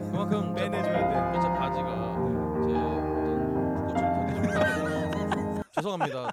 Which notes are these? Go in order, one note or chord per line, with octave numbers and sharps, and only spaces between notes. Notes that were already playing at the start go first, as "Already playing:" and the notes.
Already playing: G#2 F3
F3
F3
F3
F3 C5
D#5
C2 F5
F3 G#5
F3 A#5
F3 A#5
F3
F3
D#2
D#3
D#2
D#3 G#5
D#3
D#3
C3
F2
F2
F2 F5
G#3
F2
F2 D#5
D#3
F2
G#3
F2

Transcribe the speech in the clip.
그만큼 제, 빼내줘야 돼. 그 제 바지가 네. 제 어떤 풋고추를 견디지 못한 거죠. 죄송합니다.